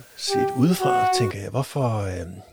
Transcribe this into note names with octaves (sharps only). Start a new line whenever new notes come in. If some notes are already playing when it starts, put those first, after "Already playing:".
G4
F#4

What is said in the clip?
set udefra, tænker jeg, hvorfor, øh,